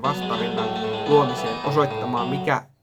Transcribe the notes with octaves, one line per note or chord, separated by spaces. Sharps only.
F#3 B3
G#3
F#3 A3
G#3
A2 A3
A3
A2
G#3
B3
E3 A3
B3
E3
D#4
A2
A2
F#3